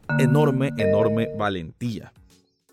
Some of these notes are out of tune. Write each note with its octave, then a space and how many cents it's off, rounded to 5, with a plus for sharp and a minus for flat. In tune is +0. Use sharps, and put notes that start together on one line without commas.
D3 +0 A#3 +0
A#4 -35 D#5 +0